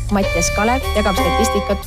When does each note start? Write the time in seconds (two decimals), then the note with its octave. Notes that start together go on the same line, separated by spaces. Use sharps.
0.22 D5
0.83 G4 C#6
1.17 C4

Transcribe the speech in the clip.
Mattias Kalev jagab statistikat